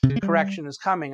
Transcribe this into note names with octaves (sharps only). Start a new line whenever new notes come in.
C3
C#3
A#3
G3